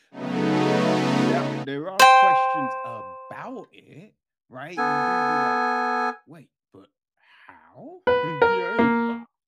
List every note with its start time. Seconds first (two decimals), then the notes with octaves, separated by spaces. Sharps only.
0.11 C#3 F#3 A3 B3 D#4
1.99 C5 G5
4.77 B3 A4 G#5
8.07 B4
8.42 A#4
8.79 A#3